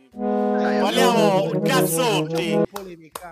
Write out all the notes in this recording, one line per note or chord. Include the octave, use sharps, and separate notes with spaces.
G#3 B3
F#3 A#3
E3 G#3
D#3 F#3
E3
D#3 F#3
E3 G#3
D#3 F#3
E3
D#3
E3
E3 G#3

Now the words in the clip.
Dai, Parliamo, facciamo un po' di cazzotti. polemica, di polemica.